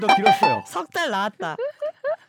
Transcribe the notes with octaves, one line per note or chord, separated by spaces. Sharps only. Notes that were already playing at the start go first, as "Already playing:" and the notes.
G5
G5
A5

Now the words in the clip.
더 길었어요. 석달 나왔다.